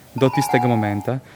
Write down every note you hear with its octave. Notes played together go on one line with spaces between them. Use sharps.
A5
B5
G#5
A5
F#5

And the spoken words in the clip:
do tistega momenta